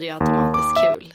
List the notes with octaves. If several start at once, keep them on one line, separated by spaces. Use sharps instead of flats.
D#2
D6
E5